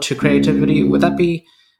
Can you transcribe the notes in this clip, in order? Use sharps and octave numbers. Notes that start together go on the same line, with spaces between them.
C#2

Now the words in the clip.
to creativity. Would that be